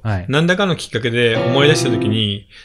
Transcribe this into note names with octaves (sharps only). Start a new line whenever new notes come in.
C3 E3 F3 C#5
B2
C4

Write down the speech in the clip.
はい。はい。何らかのきっかけで思い出した時に